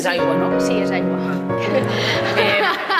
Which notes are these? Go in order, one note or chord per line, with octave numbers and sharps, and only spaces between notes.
C#3 A#4 C#5
F#3
C#3 B4 D#5
F#3
C#3
F#3
C#3
F#3
A#2 A#4 C#5
G#3
A#2
G#3
A#2 C#5 E5
G#3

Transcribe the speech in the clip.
És aigua, no? Sí, és aigua. Eh,